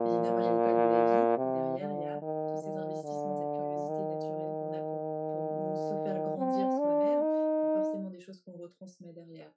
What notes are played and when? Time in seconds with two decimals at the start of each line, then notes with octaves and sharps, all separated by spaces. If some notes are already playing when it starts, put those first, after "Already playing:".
Already playing: A#2
1.37 C3
1.79 D3
2.22 D#3
2.62 D#3
3.04 D3
3.88 D#3
6.38 C4
6.79 D4
7.22 D#4